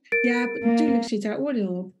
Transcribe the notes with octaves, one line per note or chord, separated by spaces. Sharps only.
A#4 A6 D7
A#3